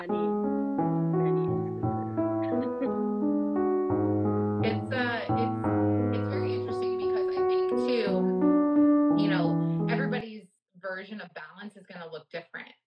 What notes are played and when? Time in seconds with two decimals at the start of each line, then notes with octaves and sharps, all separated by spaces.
0.09 G#3
0.44 C#4
0.78 E3
1.13 F#4
1.48 A2
1.83 A2
2.17 E4
2.52 B3
2.86 G#3
3.22 D4
3.56 F#4
3.90 G#2
4.25 G#3
4.60 A2
4.94 B3
5.29 A2
5.64 G#2
5.98 B3
6.33 F#4
6.68 F#4
7.02 F#4
7.37 F#4
7.72 B3
8.07 F#3
8.41 D4
8.76 D4
9.10 E3
9.44 E3
9.79 G#3